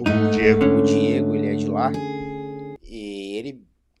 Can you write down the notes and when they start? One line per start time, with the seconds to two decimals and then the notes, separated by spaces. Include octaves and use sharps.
0.06 G#2 A3 B3 D#4
0.61 D3 C#4
1.94 G#4